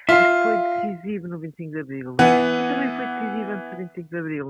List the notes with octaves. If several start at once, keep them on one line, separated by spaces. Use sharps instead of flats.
F4 E5 F5
E3 B3 F#5